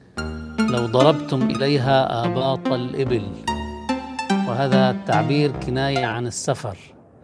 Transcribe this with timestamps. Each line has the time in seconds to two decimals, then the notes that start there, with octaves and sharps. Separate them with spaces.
0.17 D#2 F6
0.58 A3 F6
0.68 D#6
0.77 F6
1.00 D4 D#6
1.41 A3
1.55 D#6
1.83 A1
2.24 F3
2.65 C4
3.06 A1
3.47 D2 A#5
3.89 C4 A5
4.19 A5
4.30 G3 G5
4.72 G3
5.12 D#3 F5
5.54 C2
5.96 F5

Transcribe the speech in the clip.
لو ضربتم إليها آباط الإبل. وهذا التعبير كناية عن السفر.